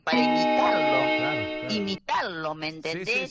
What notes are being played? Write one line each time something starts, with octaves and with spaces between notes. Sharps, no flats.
B3 D#4 F#4 A4 D#5 G#5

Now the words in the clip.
para imitarlo. Claro, claro. Imitarlo, ¿me entendés?